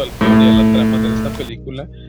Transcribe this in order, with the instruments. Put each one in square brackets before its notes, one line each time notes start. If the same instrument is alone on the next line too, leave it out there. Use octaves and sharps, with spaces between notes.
[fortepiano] A2